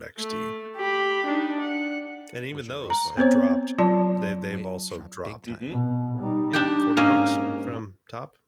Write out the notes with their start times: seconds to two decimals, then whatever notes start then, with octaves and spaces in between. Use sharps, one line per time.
0.19 A3
0.77 G4 B5
1.26 D4 D#4
1.60 F#5
2.90 A#5
3.17 B3 C4 C5 C#5
3.78 F#3 F4 D5 A5
5.71 B2
6.19 G3 D#4
6.53 D4 G4 G5
6.97 G#2 A#3 C#4 D#5